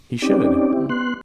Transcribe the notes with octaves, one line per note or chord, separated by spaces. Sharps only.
C4 C#4 D#4 G4 D5
C4 E4 G4
B3 C6 F#6